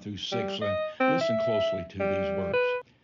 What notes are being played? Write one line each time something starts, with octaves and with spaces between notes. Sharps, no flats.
G3
D#5
C4
E5
G3
B4